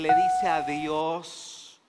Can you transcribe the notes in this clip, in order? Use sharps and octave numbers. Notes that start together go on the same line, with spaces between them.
F#5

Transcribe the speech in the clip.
le dice a Dios